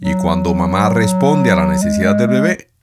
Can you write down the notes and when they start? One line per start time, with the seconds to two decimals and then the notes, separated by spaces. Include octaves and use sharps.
0.01 F#3
1.82 G#3
2.04 G#3
2.27 G#3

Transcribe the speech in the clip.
Y cuando mamá responde a la necesidad del bebé,